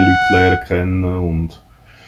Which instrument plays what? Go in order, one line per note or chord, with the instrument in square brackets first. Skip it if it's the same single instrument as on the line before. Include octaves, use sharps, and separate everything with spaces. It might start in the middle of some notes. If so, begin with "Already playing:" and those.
Already playing: [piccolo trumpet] F#5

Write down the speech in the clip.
Leute lernen kennen und